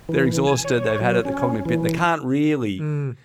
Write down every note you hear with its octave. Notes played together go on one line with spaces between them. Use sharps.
E3
G#5
C#5
F#3
C#4
E3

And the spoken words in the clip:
They're exhausted, they've had it, the cognitive bit, and they can't really, hmm.